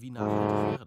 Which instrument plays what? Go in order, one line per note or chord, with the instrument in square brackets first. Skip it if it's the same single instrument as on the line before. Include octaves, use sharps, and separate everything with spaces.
[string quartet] E2 C#3 F#3 A3 [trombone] G#2